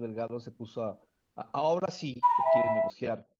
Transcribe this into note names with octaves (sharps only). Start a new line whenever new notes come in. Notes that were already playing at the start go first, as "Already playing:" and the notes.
B5
A#5
B5
G#5
E5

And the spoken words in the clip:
Delgado se puso a, a- ahora sí quiere negociar